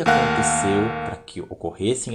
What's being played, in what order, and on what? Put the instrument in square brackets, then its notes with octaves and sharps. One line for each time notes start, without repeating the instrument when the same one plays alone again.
[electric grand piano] D#2 A3 A#4 F5 F#5 F#6